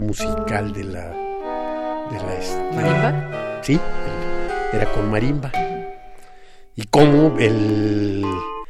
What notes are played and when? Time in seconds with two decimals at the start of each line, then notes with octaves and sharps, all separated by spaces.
0.20 C#2 G#3 A3 E5
1.11 G4
1.43 B3 D#4
2.08 F#2
2.46 F#4
2.83 D3 G3 B4 E5
3.32 A2 G4 D#5
3.74 F3 G#3 B3 F4 C5
4.48 G4 G#4 F#5
4.85 D#4 E4 G4 C#5 D#5 E5
5.19 B2 D#3 E3
5.54 G4 D#5 F#5
6.99 C#4 D4 E4 G#4 C5
8.23 A4 A5 C6